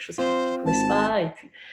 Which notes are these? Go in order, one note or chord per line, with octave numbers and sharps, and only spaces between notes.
C4 F4 C5
G#1 A5